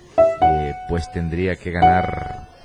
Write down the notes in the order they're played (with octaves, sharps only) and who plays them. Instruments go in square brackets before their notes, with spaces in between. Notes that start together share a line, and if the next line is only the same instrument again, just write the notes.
[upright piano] E5
F#5
F#5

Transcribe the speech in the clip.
eh, pues tendría que ganar